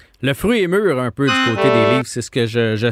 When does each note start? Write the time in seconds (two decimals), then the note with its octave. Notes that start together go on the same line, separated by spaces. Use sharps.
1.27 C4 D#6 F#6
1.56 G3 A3